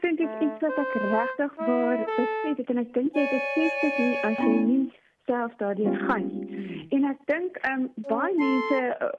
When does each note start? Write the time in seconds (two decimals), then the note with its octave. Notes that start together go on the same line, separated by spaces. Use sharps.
0.22 A3
0.69 C5
1.58 E4
2.07 A4
3.14 C#5 D5 G#5
4.38 B3 C#4 E4
5.84 G3 G#3 B3 C#4 F4 G4
8.06 C#4
8.39 A4 C6